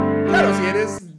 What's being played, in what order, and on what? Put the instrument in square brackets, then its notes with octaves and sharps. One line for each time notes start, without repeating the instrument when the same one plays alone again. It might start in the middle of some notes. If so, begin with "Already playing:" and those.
Already playing: [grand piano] G2 D3 A3 C4
[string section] G3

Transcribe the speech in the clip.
Claro, si eres